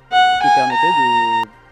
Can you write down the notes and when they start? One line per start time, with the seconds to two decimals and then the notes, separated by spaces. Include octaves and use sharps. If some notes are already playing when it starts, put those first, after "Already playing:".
0.12 F#5
0.43 G#5
0.72 A#5